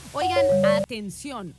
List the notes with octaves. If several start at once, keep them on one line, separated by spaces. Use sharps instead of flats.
F#2 F#5
C#5
D3 G3 C#5
D5